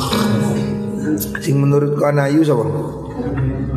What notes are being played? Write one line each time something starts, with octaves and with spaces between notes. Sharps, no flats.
D3 G3 G#3 A#3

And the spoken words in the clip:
Sing menurut kau ayu siapa